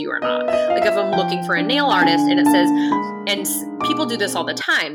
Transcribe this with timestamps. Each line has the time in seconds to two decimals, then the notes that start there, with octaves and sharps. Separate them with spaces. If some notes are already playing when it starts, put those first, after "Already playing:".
Already playing: D4 A#4
0.22 B3 D#5
0.48 E5
0.53 D#5
0.67 F4 F5
0.82 E5
1.13 F3 G5
1.57 D4
1.91 A5
2.01 D3 G#5
2.46 A#3 A5
2.91 G#3 B5
3.37 D#4
3.81 B2 D6
4.26 C4